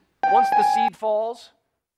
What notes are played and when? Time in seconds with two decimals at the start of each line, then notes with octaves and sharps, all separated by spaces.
0.23 G5
0.52 G#5